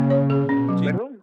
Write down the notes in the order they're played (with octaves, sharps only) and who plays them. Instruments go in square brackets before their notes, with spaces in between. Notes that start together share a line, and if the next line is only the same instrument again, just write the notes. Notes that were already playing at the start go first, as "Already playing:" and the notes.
Already playing: [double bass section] C#3 [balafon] A#3
[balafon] C#5
G#4
[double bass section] B2 [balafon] C#4
[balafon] F#3